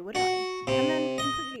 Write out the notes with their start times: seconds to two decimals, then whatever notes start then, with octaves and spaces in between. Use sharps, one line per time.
0.15 F#4
0.67 C3
1.18 D#5